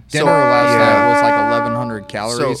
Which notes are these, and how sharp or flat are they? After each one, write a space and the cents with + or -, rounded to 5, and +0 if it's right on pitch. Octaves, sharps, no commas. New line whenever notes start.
D4 -30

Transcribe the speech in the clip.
So, Dinner last yeah. night was like 1,100 calories.